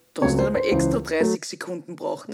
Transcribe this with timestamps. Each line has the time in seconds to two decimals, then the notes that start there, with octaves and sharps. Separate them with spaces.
0.21 C#2 C#3 F#3 A3 C4 C#5
0.39 C5
0.55 C5
0.71 C#2 C#3 E3
1.20 F#3 A3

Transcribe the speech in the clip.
Da hast du nicht einmal extra 30 Sekunden braucht.